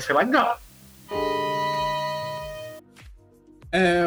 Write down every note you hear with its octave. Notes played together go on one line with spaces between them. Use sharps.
D3 G3 G#3 D#5 B5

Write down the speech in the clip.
ser legal. É,